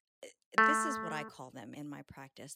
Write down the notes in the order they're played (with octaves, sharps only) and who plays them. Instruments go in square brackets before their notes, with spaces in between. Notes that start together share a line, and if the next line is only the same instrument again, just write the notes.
[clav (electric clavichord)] A3